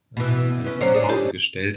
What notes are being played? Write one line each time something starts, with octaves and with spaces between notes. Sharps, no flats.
B2 E3
B3 C#4
D3 F#3 C#4 C5 C#5
D4 G#4
G4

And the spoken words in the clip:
alles auf Pause gestellt.